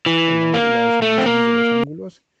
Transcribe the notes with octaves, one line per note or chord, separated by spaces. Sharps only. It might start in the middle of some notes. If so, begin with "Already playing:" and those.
E3
A#3
A3
C4
A#3